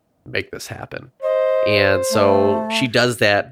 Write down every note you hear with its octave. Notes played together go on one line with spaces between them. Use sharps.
C5 D#5
A3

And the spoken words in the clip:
make this happen. And so she does that.